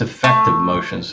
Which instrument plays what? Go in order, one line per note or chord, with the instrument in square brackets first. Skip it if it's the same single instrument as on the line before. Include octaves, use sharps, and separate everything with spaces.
[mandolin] A3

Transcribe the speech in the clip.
effective motions